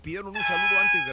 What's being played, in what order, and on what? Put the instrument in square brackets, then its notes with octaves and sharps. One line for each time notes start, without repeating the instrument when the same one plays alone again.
[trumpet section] A3 E4 G#5